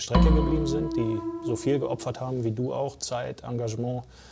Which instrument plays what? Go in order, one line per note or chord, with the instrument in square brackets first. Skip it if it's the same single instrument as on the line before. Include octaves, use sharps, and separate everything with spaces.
[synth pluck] A#1 F3 B5 [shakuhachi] E4